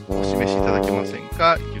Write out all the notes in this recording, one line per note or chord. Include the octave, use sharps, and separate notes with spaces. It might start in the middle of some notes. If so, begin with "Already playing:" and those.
G2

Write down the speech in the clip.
お示しいただけませんか？